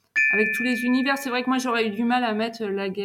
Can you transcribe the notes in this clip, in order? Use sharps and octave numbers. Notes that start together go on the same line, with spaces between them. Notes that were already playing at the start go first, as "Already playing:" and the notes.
A6 D7 D#7